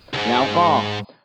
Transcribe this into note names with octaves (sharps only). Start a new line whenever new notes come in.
C#2 G#2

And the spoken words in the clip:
แล้วก็